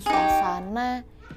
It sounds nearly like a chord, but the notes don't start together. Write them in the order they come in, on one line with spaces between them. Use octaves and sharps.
G#4 D#4 G4 C#5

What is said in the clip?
suasana